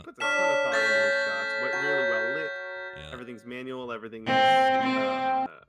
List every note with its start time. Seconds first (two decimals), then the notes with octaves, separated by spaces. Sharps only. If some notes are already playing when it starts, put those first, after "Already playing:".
0.20 D4 C#5 A5 F6 B6 E7
0.72 A3 C#4 G6 A6 B6
1.73 F#4 A#4 C#5 G6
4.27 C4
4.82 C4